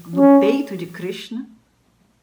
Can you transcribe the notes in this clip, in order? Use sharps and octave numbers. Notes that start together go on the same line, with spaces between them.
C#4